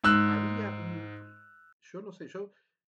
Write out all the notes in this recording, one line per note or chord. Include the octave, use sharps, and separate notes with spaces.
G#2 E6 F#6